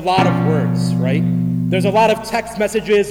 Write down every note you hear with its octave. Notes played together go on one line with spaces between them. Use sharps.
B2 F3 C#4 C#5 D5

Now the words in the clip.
lot of words, right? There's a lot of text messages